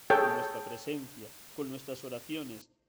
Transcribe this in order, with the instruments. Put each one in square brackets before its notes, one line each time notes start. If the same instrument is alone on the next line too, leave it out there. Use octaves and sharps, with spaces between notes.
[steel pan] G#4 A4 C#5 G5